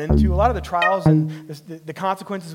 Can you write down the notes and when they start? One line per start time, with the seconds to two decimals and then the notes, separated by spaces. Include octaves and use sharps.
0.10 D2
0.82 D#5
1.06 D#3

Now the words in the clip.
into? A lot of the trials and the, the, consequences